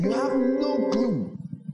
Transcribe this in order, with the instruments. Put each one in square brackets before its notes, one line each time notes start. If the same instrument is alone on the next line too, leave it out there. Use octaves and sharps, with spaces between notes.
[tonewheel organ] C4 C#4 G4 G#4 B4 C5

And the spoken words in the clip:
You have no clue.